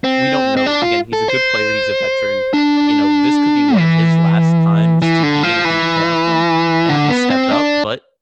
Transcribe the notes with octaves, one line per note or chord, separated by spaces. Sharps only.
C4
C4
D4
F4
A4
C5
D4
E3
E3
D3
F3
E3
D3
B3
C4
D4